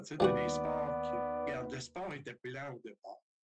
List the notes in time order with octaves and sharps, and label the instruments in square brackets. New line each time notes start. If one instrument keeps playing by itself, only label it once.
[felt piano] D#2 B4 [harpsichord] F3 G3 F#4 [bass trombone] B3 [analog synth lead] D5